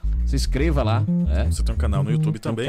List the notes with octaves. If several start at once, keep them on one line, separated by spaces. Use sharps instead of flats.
G#1
A#1
F1
B1
G#2
F3
C#2
E2
A1
D2
C#3
D#3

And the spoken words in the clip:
Se inscreva lá, é. Você tem um canal no YouTube Tem um também.